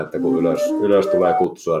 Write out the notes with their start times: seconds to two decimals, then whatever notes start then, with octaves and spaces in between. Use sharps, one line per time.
0.17 C4
0.40 C4
0.56 D5
0.68 D#4
0.93 G4
1.05 D5
1.22 F#5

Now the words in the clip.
että kun ylös, ylös tulee kutsua,